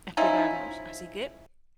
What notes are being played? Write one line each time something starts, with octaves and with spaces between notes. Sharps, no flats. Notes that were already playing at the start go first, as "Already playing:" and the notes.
F3 C#4 D#4 E4